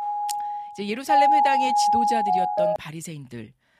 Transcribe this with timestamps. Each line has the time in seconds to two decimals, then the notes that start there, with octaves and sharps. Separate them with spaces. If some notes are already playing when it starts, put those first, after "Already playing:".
Already playing: G#5
1.09 G#5
1.40 A5
1.69 G#5
2.27 F#5
2.57 D#5